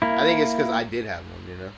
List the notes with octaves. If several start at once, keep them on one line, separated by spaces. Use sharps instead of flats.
A#3 E4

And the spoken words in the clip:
I think it's because I did have one, you know.